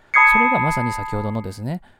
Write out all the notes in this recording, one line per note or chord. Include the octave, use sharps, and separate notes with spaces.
A5 B5 D#6 G#6 C7 C#7